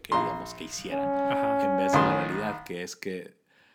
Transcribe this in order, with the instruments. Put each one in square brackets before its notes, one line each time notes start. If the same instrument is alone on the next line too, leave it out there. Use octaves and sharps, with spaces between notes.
[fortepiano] A#1 A#5 C6
[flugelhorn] C#4
[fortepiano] A1 D#3 C6